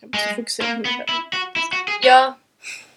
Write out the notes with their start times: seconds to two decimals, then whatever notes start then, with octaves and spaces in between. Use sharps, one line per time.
0.14 G#3
0.62 A#3
0.85 B3
1.09 E4
1.33 F#4
1.56 E4
1.73 F#4
1.88 G#4
2.04 F#4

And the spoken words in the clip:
Jag måste fokusera på mig själv faktiskt. Ja.